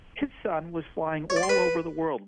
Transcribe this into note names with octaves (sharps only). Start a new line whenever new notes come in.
C#5
D5
C6
B4